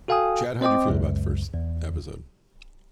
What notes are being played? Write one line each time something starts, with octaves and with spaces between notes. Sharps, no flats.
F#4 A4 F5 G5 G#5 D#6
C4 C5 D#5 G5 D6
C#2 F#2
E2